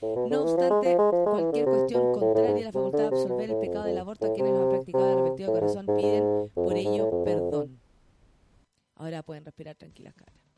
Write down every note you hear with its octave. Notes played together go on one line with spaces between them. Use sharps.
A2
B2
D3
E3
F3
G#3
F3
G#3
F3
G#3
E3
D3
C3
B2
A2
A2
G#2
C3
D3
C3
B2
A2
F2
F2
A2
C3
C3
A2
G#2
G#2
G#2
F2
G#2
G#2
A2
F2
G#2
F2
D3